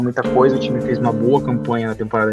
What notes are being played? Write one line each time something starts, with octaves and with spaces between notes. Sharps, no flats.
D3 A3 A#3 G#4 A#4 C5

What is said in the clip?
muita coisa. O time fez uma boa campanha na temporada